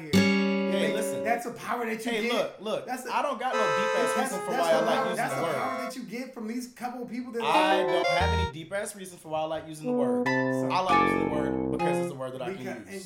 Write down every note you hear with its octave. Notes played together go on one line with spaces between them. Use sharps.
G3 C#4 C#5
A4 C5 B5 D#6 E6
G#4
A3 A#3 C5
E5 F5 C#6
D#4
F#4 C5 A5
E4
C5 C#5 F5
E2 A#4
B3
C3 A5 B5
F#1 A4 G#5 D6
C2
F3 G#4